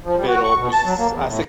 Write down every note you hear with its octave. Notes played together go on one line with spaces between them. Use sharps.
F3
G3
F#4
C#6
B2
A5
F#3
A#3
E2
A2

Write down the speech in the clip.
pero pues hace